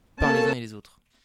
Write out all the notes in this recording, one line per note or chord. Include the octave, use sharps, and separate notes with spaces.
A#3 C#4 A4 A5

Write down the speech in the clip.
par les uns et les autres.